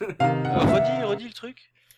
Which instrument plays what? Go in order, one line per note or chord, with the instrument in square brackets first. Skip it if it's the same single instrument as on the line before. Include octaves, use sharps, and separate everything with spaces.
[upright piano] C3 F5
D#3
F#5
E5